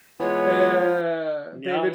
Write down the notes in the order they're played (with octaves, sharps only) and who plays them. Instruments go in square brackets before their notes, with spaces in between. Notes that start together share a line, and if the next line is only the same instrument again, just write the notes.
[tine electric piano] E3 G#3 [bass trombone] B3 [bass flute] F4 [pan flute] C#5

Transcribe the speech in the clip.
Eh, David Ja.